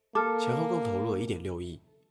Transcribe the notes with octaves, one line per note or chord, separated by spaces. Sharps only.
A#3 A4 D6 F6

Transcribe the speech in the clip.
前后共投入了一点六亿，